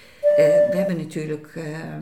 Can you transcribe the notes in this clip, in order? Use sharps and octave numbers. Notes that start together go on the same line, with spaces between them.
D5